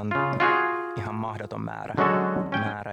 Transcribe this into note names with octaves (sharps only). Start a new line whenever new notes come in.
C#3 F4
F4 F#4 G#4
D3 F#3 G#3 C#4 F#4 A4
C#4 G5